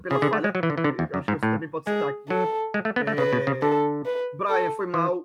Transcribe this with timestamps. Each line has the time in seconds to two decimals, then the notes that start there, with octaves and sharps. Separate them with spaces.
0.11 C#3 G#4
0.22 D3
0.33 A3
0.44 G#3
0.55 F#3
0.63 E3
0.70 D3
0.78 E3
0.84 D3
0.99 E2
1.14 F#2
1.28 G#2
1.43 A2
1.87 G#3 G#4
2.30 F#3 A4
2.74 G#3
2.85 A3
2.96 B3
3.07 A3
3.18 C#3 B4
3.33 B2
3.47 C#3
3.62 D3 A4
4.06 B4
4.49 A4
4.94 E3